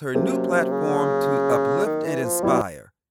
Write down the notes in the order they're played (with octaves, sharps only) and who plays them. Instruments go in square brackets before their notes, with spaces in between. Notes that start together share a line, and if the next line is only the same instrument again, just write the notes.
[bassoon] C3 [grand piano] F#3 A#3 C#4
[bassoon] C#3
D#3
E3
F3
[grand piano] F#3 B3 E4 [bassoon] G3